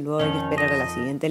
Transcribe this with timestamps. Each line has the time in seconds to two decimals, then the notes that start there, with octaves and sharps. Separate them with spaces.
0.19 F2 D#3 C#4
0.58 D#5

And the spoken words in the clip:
luego hay que esperar a la siguiente